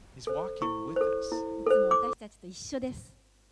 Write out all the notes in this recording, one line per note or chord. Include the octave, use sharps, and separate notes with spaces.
A4 C5
E4 C#6
A4 C5
E4
A4 C5
D6